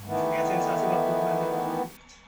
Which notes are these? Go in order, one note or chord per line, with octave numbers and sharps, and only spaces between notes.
D#3 E3 A3 B3